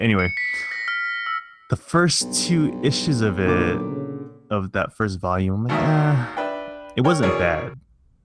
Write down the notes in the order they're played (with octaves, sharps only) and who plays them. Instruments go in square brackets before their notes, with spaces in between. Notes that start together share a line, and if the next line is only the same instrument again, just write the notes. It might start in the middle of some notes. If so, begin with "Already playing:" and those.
[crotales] C#7
B6
A#6
F6
E6
[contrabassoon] B1 [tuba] G2
[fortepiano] A#2 D3 D6 [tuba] F#3
[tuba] C#3
[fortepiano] G#1 D#2 B2 D#3 A#3 E5
D4 B4 E5 G5
A#4 C#5 G5
B2 E3 D4 G#4 A#4 C#5